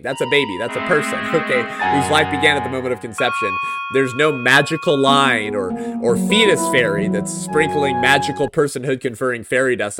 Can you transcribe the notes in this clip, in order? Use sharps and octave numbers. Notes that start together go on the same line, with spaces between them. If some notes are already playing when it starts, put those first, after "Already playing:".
A#5 B5
G#3 A3 C4 G#4
F#2 F#5 G#5 A#5 A6
C#6 F6 D#7
B3
G#4
A#3
F#3
B4
E4
E3
F#3
F#2 G#5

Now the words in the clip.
That's a baby. That's a person, okay, whose life began at the moment of conception. There's no magical line or or fetus fairy that's sprinkling magical personhood conferring fairy dust